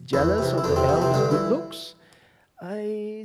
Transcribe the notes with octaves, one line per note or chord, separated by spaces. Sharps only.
E2 E3 E4
C3 E3
E4
E2 D3 D4
C3 C4
C3 E3 B3
C3 C4
G2 D3 D4
E3 E4